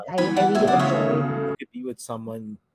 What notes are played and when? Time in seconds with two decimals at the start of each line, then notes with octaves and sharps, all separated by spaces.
0.18 E3 G#5 B5
0.36 E3 F#5 A5
0.55 D2 E5 G#5
0.67 D5 F#5
0.73 C#3
0.79 C#5 E5
0.93 A3
1.11 C#3
1.29 A3